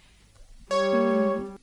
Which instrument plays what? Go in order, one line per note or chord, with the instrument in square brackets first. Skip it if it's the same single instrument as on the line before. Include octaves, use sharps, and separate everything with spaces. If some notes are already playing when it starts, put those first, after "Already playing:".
[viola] G3 [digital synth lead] C#5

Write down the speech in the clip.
Mm,